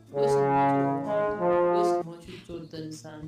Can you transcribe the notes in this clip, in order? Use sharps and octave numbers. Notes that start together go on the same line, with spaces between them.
C#3
G#3
F3